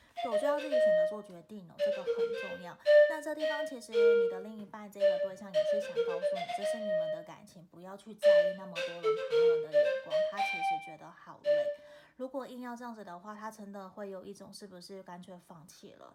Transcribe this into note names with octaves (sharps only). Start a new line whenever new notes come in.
F5
D#5
D5
C5
D#5
D5
C5
A#4
A#4
C5
D5
D#5
A#4
D5
D#5
D5
C5
A#4
C5
D5
F5
F5
D#5
D5
C5
A4
C5
A#4
D5
C5
D#5
G5
D5